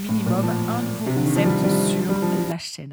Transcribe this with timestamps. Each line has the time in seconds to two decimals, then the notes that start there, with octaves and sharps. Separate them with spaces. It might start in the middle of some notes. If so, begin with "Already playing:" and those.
0.09 A2
0.26 A#2
0.43 F3
1.06 C3
1.16 D3
1.26 D#3
1.36 F3
1.45 G3
1.64 G3
1.70 F3
2.09 G3
2.22 F3
2.35 G3